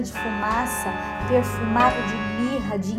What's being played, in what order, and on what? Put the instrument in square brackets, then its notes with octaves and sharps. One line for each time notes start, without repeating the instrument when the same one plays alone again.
[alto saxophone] F#3 [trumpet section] G#3 [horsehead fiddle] A5
[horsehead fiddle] C#5 [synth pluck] D#5